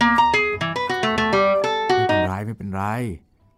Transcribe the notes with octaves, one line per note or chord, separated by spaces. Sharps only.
A#3
A#5
G#4
E3
B4
F#4
A3
A3
G3
A4
F#4
D#4